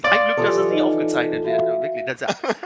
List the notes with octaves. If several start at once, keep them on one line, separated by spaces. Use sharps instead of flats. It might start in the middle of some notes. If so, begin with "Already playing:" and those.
D5 F5 C6 D#6
E3 F4 G4 A4 C6 D#6
D#4 B4 D#5
F#4 E5 F5